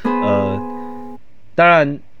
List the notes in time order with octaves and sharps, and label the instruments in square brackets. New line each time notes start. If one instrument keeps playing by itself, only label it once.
[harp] B3 G#4 B4 C5